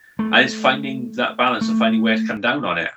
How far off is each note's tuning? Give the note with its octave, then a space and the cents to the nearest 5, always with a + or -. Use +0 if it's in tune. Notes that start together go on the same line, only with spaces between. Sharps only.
A3 -15
A3 +15